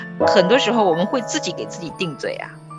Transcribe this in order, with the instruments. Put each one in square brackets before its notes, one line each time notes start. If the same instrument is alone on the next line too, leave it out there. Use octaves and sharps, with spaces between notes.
[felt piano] B4 C#5 D#5 E5 G#5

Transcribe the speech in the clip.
很多时候我们会自己给自己定罪啊。